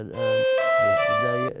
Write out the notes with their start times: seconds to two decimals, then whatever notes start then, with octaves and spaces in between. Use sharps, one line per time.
0.16 C5
0.58 E5
0.99 D5